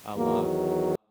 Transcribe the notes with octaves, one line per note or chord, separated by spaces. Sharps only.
E2 D#3 F#3 A#3